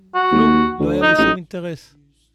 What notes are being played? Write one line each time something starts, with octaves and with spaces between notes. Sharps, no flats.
F#4
D#2
D2
D#4
A1 D#4